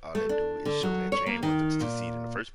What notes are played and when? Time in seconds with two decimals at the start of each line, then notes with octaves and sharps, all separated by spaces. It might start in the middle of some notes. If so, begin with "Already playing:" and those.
0.15 A3
0.29 D4
0.65 D3
0.83 F#3
1.12 C#5
1.26 A#3
1.43 D#3
1.80 A#2